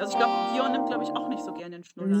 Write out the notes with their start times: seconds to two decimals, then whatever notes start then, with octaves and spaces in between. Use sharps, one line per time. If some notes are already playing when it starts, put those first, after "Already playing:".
Already playing: G3 C4
0.12 A#3 G4
0.31 F4
0.52 D4
0.71 D#3
0.91 D3